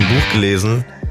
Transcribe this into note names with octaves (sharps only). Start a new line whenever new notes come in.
F2
F#2
G2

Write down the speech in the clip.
ein Buch gelesen.